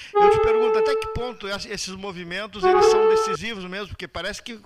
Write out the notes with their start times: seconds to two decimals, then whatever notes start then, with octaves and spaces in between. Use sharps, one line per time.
0.16 G#4
0.26 A4
2.63 F#4
2.73 G#4
2.82 A4